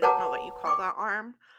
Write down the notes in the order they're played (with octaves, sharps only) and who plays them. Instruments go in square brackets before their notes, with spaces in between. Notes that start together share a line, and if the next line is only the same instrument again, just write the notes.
[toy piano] B4 C#5 F#5 A5 A#5 D6
G5 C#6 D6